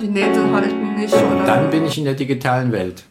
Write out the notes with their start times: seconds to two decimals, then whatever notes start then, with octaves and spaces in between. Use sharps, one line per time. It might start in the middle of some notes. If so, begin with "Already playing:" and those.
Already playing: A3
0.21 F#3 A3 C#4 F#4
1.12 G#2 F#3 C#4 F#4 A4 C#5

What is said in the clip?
Die Nähte halten nicht So, und oder. dann bin ich in der digitalen Welt.